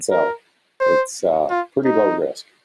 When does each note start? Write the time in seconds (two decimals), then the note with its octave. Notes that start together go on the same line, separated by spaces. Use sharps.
0.11 A#4
0.80 C5
1.50 F4
1.85 D#4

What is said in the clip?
So it's uh, pretty low risk.